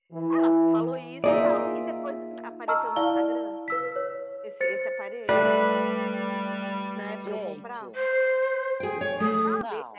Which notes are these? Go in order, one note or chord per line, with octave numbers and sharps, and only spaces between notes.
E3
A#3 D#4 F4 G#4 D5 E5
D#5 A5 A#5 C#6 E6 F6
E4 D5 F5 A5 G7
B4 E6 B6
C#5
C5 A6 C#7
G3 A3 B4 D5
C5
G#4 G5
C#5
A3 D#6